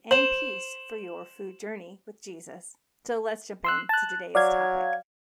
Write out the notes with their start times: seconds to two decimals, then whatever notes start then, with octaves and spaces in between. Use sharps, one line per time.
0.11 C5 E7 F#7
3.64 C6 E6 F#6
3.89 A5 F#6
4.35 F#3 D5 F5 G#6